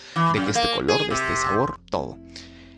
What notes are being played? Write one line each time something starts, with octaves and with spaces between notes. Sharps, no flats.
E3
F#2
A#3
G#4
C3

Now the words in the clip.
de que este color, de este sabor, todo.